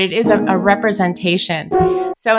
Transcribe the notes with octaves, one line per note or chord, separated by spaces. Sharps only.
G#3 A#3 B3 D#4 A#4 G#5
F4 F#4 G#4